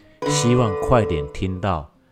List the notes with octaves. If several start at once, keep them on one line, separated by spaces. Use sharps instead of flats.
D3 B4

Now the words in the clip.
希望快点听到